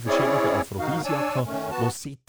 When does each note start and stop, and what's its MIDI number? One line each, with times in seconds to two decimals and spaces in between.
0.07 0.62 60
0.07 0.62 61
0.07 0.62 64
0.07 0.62 68
0.07 0.62 73
0.07 0.62 74
0.79 1.02 44
0.79 1.02 51
0.79 1.02 63
0.79 1.02 66
0.79 1.02 77
1.04 1.39 62
1.04 1.39 73
1.04 1.39 74
1.04 1.39 80
1.04 1.39 88
1.45 1.71 51
1.45 1.71 57
1.45 1.71 61
1.71 1.90 59
1.71 1.90 66
1.71 1.90 81